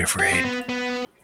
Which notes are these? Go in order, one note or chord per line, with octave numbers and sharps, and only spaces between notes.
G4
C4
B3
B3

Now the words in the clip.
afraid.